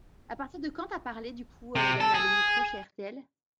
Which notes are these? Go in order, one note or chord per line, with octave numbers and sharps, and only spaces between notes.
C3
A4
G#4